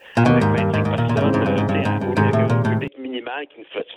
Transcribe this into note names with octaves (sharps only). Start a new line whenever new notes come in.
A#2
D#2 B2 D#3 G3 A#3
G#2
G2
G#2
G#2
A#2
A#2
A2
G#2 C#3 E3 G#3 C4
G#2
G2
G#2
G2
G#2
G2
G#2 C3 D#3 G#3
A2
A#2
A2